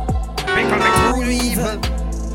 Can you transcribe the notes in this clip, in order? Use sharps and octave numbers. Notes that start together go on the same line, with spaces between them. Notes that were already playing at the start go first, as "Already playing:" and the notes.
F#2 F#4 G4
C#2 A#3 G4
A3 F#4 A#5 D6 E6 A6
F#4 D5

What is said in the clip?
Become a crew evil.